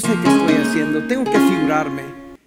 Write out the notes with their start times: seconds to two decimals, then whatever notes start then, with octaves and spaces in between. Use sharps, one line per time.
0.03 F3 A#3
0.25 G#3 C#4
0.48 A#3 D#4
1.26 G#4
1.34 C#4 F4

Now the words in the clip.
sé qué estoy haciendo, tengo que figurarme.